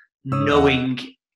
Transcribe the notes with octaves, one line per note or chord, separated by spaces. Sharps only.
G#2 C#5 D#6 E6
E2 D#5 F#5